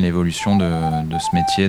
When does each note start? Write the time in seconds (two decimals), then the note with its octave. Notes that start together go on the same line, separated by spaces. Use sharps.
0.39 A5
0.50 G5
0.60 E5
0.71 F#5
0.81 G5
0.91 F#5
1.13 G5
1.23 A5
1.33 G5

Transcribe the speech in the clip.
l'évolution de, de ce métier